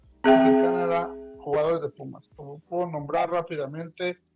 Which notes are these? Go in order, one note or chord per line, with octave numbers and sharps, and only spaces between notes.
C4 G#4 E5 G5